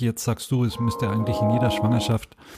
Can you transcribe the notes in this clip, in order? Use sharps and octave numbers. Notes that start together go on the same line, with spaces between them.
A4 A#4 C5
F#2 C6
G#2 B2 D#3 G#3
C4 E5
D#4 E4 G#5
G2 C#3 F#3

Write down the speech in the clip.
Jetzt sagst du, es müsste eigentlich in jeder Schwangerschaft